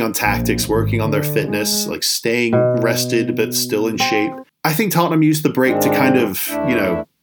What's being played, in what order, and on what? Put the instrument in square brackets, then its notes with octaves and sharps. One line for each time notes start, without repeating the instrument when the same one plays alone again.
[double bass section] A#1
G#1
D3
G#3
[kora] B2
C4
[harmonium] G#2 D#3 G#3 C4 D4
E2 A3 D4 E4 E5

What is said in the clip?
on tactics, working on their fitness, like staying rested but still in shape. I think Tottenham used the break to kind of you know